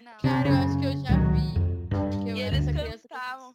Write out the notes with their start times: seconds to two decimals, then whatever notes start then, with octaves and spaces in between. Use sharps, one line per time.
0.24 C3
0.45 F#2 C#3
1.09 C#2 A#2 D#3 F#3
1.56 F2
1.91 G2
2.51 D2